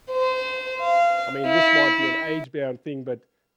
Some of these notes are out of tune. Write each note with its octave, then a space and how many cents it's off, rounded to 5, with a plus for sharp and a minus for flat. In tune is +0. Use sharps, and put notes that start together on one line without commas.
C5 -25
F5 -20
E4 -25